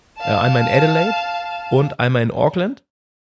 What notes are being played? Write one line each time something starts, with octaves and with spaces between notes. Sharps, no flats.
F5 A5